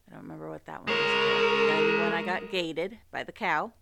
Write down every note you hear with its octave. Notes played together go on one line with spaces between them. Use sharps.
G#3 A#4 C#5